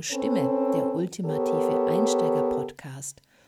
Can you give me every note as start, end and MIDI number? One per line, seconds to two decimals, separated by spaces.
0.12 1.06 60
0.12 1.06 61
0.12 1.06 69
0.12 1.06 71
0.12 1.06 73
1.26 2.67 59
1.26 2.67 67
1.26 2.67 69
1.26 2.67 70
1.26 2.67 73